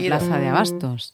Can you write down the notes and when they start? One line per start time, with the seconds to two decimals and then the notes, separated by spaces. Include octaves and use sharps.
0.21 F3